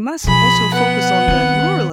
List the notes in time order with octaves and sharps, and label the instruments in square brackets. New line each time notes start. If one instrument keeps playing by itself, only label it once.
[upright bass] B2 F3 [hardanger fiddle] G#4 B5
[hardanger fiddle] B3 F#5
[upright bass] D#3 C4